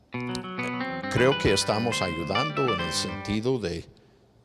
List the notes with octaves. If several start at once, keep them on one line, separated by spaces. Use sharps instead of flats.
B2
F#3
F#3
B2 B3
F#3
C4
E2
G2 C4
E3 B4
G2 B4
G3 B4
G3
G2
D2 C5
D2
D2
D2 D5
G3
E5
D2 D5
G3 C5
G2
G3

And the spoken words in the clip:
creo que estamos ayudando en el sentido de